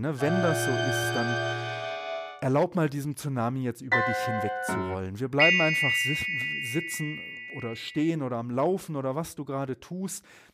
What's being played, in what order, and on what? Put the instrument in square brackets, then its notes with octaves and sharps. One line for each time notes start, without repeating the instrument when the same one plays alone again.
[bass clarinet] A#2 [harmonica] G#4 D5 F#5 [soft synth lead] E5 [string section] G6
[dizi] C5 [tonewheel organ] F#5 [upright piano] C6 A6 B6
[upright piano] F#2
[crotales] B6 C#7 D#7 F7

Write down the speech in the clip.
Ne? Wenn das so ist, dann erlaub mal diesem Tsunami jetzt über dich hinweg zu rollen. Wir bleiben einfach sitzen oder stehen oder am Laufen oder was du gerade tust.